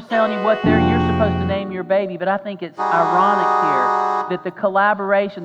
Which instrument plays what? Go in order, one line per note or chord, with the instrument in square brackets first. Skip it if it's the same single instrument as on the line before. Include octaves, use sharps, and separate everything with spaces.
[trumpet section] F4 B4 D#5 [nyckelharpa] F#4 G#4
[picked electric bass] F2 C3 F3 [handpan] A#3 D4 F4 [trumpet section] G5
[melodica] G3 D#4 F#4 G#4